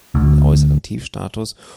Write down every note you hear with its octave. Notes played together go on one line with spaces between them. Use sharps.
D2